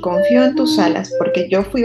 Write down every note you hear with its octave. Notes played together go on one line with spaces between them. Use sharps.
D5
D#4
C5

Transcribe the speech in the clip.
confío en tus alas porque yo fui